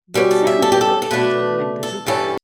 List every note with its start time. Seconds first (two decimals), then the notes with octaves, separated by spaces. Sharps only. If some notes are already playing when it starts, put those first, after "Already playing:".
0.14 B2 G3 C#4
0.31 A4
0.47 E5
0.62 A4
0.72 G4
0.81 A4
1.02 A4
1.11 B2 A3 D4 B4
1.83 A4
2.06 G2 E3 G3 C#4 A4